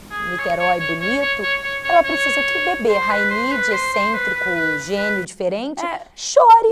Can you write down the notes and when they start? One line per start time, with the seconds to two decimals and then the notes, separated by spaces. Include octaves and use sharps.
0.11 G#4
0.39 C#5
0.59 C#5
0.80 C#5
1.01 C#5
1.22 C#5
1.43 C#5
1.64 C#5
1.84 C#5
2.05 C#5
2.88 C5
3.10 B4
3.30 C5
3.51 B4
3.72 C5
3.93 C5
4.14 B4
4.35 B4
4.56 B4
4.97 B4